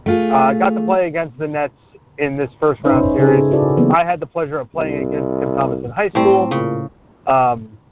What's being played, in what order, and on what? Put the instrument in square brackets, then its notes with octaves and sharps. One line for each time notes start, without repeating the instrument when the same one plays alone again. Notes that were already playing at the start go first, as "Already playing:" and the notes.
[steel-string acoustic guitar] A3 F4 G#4
[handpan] C#4 D#4 B4 C5 E5
C#3 G#4 A4
E4 F#4 A4 B4 D5
E3 F#3 A#3 B3
[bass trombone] C2
[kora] A2 C4 [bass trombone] G3
[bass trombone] A#2 [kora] C#3